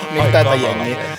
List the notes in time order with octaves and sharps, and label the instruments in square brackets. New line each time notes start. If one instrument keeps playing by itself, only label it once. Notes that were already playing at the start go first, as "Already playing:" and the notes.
Already playing: [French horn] D#3
[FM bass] A2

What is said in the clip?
Niin ai tätä jengiä.